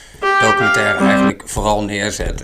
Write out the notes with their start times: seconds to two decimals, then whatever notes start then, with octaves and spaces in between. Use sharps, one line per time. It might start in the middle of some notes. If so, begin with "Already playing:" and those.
0.23 G4
0.60 F5
0.98 G3 C4